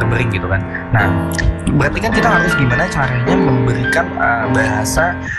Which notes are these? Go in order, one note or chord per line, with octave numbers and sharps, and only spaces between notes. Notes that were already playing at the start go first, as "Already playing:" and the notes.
Already playing: G1 F2 C3 F3 E6
F1 F2 E3 F6
B1 A2 E3 A6
G6
F6
A6
F1 F2 D3 G3
G6
F1 F2 C3
G6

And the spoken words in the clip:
barbering gitu kan. Nah berarti kan kita harus gimana caranya memberikan uh, bahasa